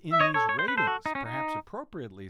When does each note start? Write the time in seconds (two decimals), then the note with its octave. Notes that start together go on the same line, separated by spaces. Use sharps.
0.12 E5
0.21 C#5 D#5
0.34 A4 C#5
0.49 C#5
0.59 C5
0.68 B4
0.77 A4 C5
0.87 F#4
1.06 D#4
1.15 C#4
1.25 D#4